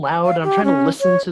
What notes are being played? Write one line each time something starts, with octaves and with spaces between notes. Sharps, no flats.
F5
G4
C#4
C#5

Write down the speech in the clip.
loud and i'm trying to listen to